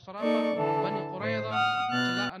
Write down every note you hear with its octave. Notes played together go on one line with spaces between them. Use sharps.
A#3 D#4 A4 D5 C#6
D3 E3 A4 A5
A2 C5
F#5 D#6 F6
B2 B3 F6 F#6 A6